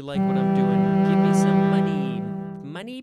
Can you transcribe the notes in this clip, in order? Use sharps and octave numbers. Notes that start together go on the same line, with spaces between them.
E3 G3